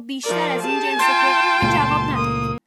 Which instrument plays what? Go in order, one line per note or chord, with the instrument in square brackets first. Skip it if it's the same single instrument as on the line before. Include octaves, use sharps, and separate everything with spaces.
[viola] F3 A#4 [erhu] D5
[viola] G4 G#4 [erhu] A5
[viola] F4 G5 [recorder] C6
[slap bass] C#2 A#2 A3 [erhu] A5
[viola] A#3 [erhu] D#6